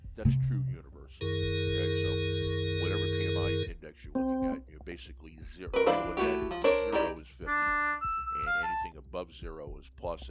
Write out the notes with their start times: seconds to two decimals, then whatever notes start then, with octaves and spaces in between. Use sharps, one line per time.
0.25 C3
1.21 F#2 D#3 E4 G#4 A#4
4.15 C4
5.74 A#4 B4
5.86 E3 D4 C5 F5 B5
6.17 A3 E4 F#4 G4
6.51 F3
6.64 D4 A#4 C5 C#5
6.92 D#4 E4 G4 D5
7.47 D4
8.02 E6
8.27 E6
8.47 F5
8.64 A5